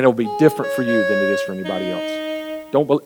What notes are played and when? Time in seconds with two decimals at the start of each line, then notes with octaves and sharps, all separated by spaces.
0.25 G#4
0.63 C#5
0.87 C#5
1.65 D#4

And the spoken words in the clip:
it'll be different for you than it is for anybody else. Don't be,